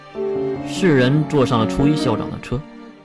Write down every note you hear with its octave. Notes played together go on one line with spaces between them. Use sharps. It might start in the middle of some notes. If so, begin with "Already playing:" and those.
A3 G4
C#3
C#3 D4
F#3
A3 C#4
C#3
C#3 C#4
F#3
A#3 D4
D#4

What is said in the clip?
世人坐上了初一校长的车，